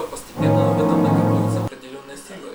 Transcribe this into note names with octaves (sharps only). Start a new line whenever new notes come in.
A2 D#3 F3 B3 C#4